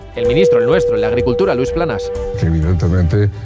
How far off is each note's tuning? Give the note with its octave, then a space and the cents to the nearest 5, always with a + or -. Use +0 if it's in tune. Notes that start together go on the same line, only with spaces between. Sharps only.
B4 -35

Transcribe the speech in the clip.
el ministro, el nuestro, el de Agricultura, Luis Planas. Que evidentemente